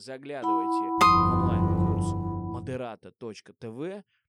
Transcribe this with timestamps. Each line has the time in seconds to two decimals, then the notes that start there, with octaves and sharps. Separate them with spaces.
0.42 E4 F#5 B5
1.01 G1 F2 C6 D#6